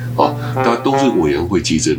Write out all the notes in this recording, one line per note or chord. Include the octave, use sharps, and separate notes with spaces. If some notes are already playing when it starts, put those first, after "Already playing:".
D3
C3
C#3